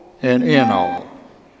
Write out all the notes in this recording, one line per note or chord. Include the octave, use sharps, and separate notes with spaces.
B3
G5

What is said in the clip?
and in all.